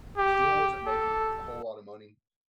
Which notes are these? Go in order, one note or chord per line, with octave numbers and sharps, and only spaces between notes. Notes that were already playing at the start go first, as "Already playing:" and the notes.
G4
A4